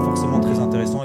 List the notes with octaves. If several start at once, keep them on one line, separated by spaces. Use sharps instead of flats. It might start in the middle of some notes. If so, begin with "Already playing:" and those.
Already playing: F#2 D3 F3 B3 C#6
A2 F#3 A3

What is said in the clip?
forcément très intéressant